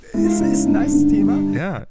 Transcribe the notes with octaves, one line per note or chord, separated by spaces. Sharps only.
G#3 E4
F4
E4
C#3 D#4
G2 D#4
D3
G3